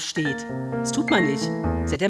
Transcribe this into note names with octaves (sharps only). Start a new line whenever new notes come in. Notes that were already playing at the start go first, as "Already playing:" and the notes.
A#6
A#3 A6
C3
A#3
A#3
C7
A3 A#6
E3
E2